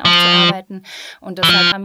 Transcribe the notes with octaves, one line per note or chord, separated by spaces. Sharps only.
F3
E3
F3